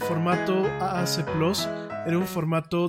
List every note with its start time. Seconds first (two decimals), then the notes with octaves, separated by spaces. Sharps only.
0.01 G#2 B4
0.32 E3 G#3 G#4
0.63 C#2 G#4
0.95 C#3 G#3
1.27 F#2 B4
1.58 E3 E5
1.63 G#3
1.90 G#2 E5
2.21 F#3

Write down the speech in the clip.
formato AAC Plus era un formato